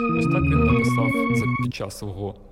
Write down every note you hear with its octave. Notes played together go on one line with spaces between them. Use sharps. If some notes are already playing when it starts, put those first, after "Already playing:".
Already playing: A#3 D#6
E3
C#3
D#2
A#3
B2 C#6
B2
C#4
A#3
B2
B2
B2